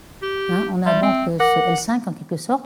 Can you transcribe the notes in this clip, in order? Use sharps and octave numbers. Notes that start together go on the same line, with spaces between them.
G4
G3 E5 C6
C4
A#4 F#5 D6 A#6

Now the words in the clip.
Hein. on a donc euh, ce L5 en quelque sorte.